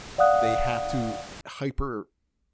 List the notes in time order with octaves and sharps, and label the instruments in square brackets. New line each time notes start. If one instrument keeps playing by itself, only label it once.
[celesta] D5 F5 F#5 D#6 F#6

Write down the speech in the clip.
They have to hyper,